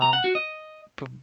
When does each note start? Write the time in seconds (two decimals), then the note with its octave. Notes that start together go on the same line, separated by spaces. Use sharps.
0.02 A#5
0.13 F#5
0.24 F#4
0.35 D#5